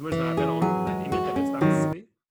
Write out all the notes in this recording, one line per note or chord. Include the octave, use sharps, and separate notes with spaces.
E3
G#4
F#3 G#4
G#3
F#4
C#4
D#3 F#3